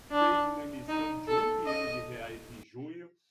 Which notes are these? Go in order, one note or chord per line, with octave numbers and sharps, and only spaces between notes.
D4
D#4
A4
D#5